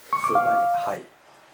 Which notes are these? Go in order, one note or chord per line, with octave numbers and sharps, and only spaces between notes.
C#6
D6
F5